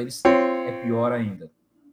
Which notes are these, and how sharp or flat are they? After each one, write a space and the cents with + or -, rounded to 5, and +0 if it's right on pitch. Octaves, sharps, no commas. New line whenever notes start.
C4 +0 F4 -20 C#5 +0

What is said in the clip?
eles é pior ainda.